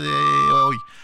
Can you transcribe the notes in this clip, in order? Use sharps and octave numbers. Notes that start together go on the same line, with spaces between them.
D6